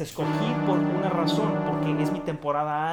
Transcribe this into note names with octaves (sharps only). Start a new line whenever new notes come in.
D#3 E3 F#3 D4